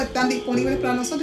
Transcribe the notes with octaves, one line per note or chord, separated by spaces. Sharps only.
G#4
B2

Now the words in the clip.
están disponibles para nosotros